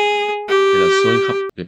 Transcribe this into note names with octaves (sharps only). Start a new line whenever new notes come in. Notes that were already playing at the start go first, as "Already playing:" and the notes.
Already playing: G#4
G4